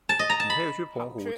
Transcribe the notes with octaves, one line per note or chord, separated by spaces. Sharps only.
A5
D#5
A#5
A5
B5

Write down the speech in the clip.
你可以去澎湖吃。